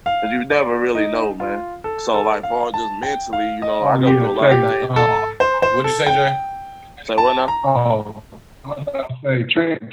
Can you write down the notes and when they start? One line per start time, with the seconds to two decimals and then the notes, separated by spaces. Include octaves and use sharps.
0.06 F5
0.50 D5
0.95 D#4
1.40 F4
1.84 A4
2.14 A4
2.43 F5
2.74 A5
3.03 G5
3.33 F5
3.62 D#5
4.07 G4
4.52 G4
4.96 A4
5.40 C5
5.62 C5
5.84 A4
6.06 G5
7.18 A5
7.48 A#5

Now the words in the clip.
because you never really know, man. So like, for just mentally, you know, I Oh go yeah, through a lot of things. um, What'd you say, Jay? Say what now? Oh, I was about to say Trent.